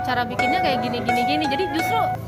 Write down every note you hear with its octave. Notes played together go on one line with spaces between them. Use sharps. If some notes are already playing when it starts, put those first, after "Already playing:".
Already playing: F#5
F#5
F#5
G#5
F#5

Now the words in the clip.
cara bikinnya kayak gini gini gini jadi justru